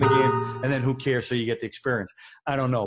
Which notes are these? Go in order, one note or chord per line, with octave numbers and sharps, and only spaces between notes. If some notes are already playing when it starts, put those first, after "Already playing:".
A#2 G4 G#4 A#5 D#6 F#6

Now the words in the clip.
the game, and then who cares? So you get the experience. I don't know,